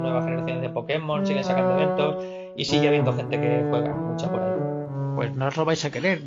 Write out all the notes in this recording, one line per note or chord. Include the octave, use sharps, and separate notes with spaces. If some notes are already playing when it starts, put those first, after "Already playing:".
Already playing: E3
G3
F#3
D3
B2
D3
E3
F#3
D3
C#3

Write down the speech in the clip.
nuevas generaciones de Pokémon, siguen sacando eventos y sigue habiendo gente que juega mucha por ahí. Pues no os lo vais a querer.